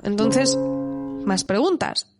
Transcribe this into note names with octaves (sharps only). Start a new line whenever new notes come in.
C#3 C5